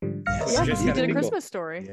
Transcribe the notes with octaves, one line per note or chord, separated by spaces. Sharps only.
G#2 D3 F3 G3
A#1 G2 F5 F6 A#6 C#7
A#4 B4 C#5 D#5 E5
A1 A#2 B3 E6 G6
G#1 B2 D#3 G3 F5 C6
E3 A#3 C4 E4 A#4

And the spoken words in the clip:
yes. Which yeah, he because just he did. a a. Christmas story.